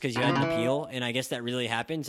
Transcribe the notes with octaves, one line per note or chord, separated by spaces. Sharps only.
A2
C#3
F3
C#3
E3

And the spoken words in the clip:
because you had an appeal, and I guess that really happens.